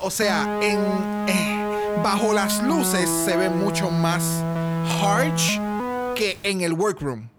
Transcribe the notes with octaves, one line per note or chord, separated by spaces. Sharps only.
G#3
G#3
F#3
E3
E3
E3
E3
G#3
B3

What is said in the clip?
O sea, en eh, bajo las luces se ve mucho más harsh que en el workroom.